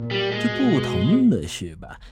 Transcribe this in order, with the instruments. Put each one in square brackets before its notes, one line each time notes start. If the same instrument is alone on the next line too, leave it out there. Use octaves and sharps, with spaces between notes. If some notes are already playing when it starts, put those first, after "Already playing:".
Already playing: [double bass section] A#2
[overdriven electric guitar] G3
G#3
[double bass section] B2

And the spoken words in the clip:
这不同的是吧？